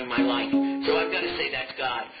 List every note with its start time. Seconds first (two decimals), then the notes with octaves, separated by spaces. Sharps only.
0.18 C#4
0.53 C#4
0.88 A4
1.22 F4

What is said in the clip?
in my life. So I've got to say that's God.